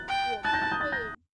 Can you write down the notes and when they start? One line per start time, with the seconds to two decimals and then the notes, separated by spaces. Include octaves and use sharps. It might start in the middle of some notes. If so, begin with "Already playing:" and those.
Already playing: F#6 A6
0.08 G5
0.44 A5 F#6 A6
0.53 G6 A#6
0.62 F#6 A6
0.71 D#6 G6
0.81 F#6 A6
0.92 G6 A#6